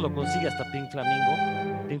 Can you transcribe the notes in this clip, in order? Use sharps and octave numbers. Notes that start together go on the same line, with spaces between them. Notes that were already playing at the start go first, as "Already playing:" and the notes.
Already playing: F#2 D3 F3
F#5
G#2 E3 G3 G5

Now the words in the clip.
lo consigue hasta Pink Flamingo. Pink